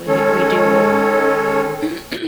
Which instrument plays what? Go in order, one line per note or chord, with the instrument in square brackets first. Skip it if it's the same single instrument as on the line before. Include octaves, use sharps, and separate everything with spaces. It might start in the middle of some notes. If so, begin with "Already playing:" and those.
[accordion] D#3 G#3 C#4 A4 C#5